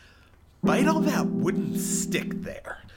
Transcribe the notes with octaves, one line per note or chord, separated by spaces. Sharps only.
F3 G3 G#3 B3 E4 G4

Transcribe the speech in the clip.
Bite on that wooden stick there.